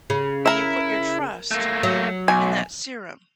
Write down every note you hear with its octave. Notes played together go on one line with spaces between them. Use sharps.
C#3
E4 A#4 E5
A3 A#3
F#3
B1 G#5